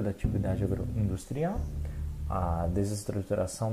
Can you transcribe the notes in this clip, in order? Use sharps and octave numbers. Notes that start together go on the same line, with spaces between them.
C#2 G#2 C3 B3
D#1 D2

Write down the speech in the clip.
da atividade agroindustrial, a desestruturação